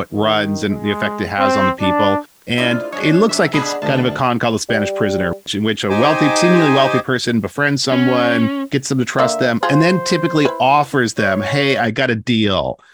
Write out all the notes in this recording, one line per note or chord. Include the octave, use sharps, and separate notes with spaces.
D#3
G#3
C4
D4
G#3 A3 D4 E4 F4 C5 D5
F#2 D4 D#4 C#5
F2 C3 F#3 E5
A#2 D3 G#3 B3 D4 G#4 B5
D2 G3 A5
G3
D#4 G4 C5 D#5 G#5 D6
C#4
D3 A#3 E5
F3 F4 G#4 C5
E4 B4
C#5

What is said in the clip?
it runs and the effect it has on the people. And it looks like it's kind of a con called the Spanish prisoner, in which a wealthy, seemingly wealthy person befriends someone, gets them to trust them, and then typically offers them, Hey, I got a deal.